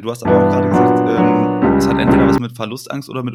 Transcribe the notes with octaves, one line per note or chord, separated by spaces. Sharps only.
G2 E3 B3 D4
A#2 F#3 B3 D4 F#4
A#2 F#3 B3 D4 F#4
C#2 C#3 G3
C#2 C#3 G3